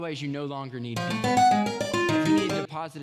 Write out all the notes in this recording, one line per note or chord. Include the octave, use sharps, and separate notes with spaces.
F3
A3
B3
F#5
G#3
A#4
D5
F4
D#3
D#4
G#4
G3